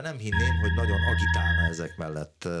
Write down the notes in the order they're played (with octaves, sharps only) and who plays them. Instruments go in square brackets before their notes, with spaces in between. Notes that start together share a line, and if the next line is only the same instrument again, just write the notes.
[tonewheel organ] E2 A#5 G#6